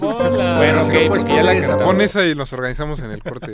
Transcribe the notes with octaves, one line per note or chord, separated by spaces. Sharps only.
G1 C5
G1
G2 A#4
G2
F#1 A#4
A#3
F#1 A4
F#2
G2 C5
F#3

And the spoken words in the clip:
ponla. Bueno, Pero ok, si no puedes porque ya la poner esa, cantamos. Pon esa y nos organizamos en el corte.